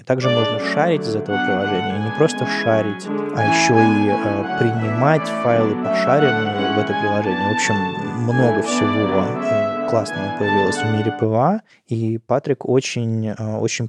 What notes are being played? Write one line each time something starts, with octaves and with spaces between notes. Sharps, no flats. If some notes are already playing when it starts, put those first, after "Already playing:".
G#3 D4 D5
F#3 A3 C#4
D3 F#3 A3
F#3 B3 D4 F#5
D3 A3 D4 F#5
D3 G#3 B3 D4 G#5
E3 G#3 C#4
F#3 C#4
D3 G#3 D4
E3 A3 C#4 G#5
D3 G#3 B3 D4 G#5
E3 A3 C#4 G#5
D3 F#3 A3 C#4 F#5
E3 B3 D4 E5
E3 A3 C#4 D5
D3 F#3 B3 D4
F#3 A3 C#4 E5
D3 A3 D4 F#5
E3 G#3 C#4 F#5
G#3 C#4 G#5
E3 B3 D4 A5
D3 F#3 C#4
G#3 B3 D4
E3 A3 D4 G#5
E3 B3 D4 D5
D3 F#3 B3 D4
G#3 C#4 E5
D3 G#3 B3
E3 B3 D4 G#5
D3 G#3 B3 D4 A5
G#3 D4 F#5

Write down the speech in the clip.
Также можно шарить из этого приложения, и не просто шарить, а еще и э, принимать файлы пошаренные в это приложение. В общем, много всего э, классного появилось в мире PWA, и Патрик очень, э, очень